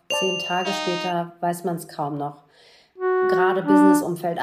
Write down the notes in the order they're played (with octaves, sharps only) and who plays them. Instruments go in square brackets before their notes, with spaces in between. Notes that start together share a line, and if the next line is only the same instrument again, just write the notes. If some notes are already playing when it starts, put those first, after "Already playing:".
[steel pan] C5 D5 A5 [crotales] F7
[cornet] D#4 [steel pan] F5 G5
[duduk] F#4
D4